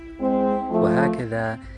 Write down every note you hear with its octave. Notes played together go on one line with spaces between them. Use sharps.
G#3 C4
F3 A3